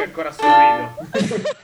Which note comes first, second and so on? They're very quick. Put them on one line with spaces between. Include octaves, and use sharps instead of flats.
A4 D4 F#4 F4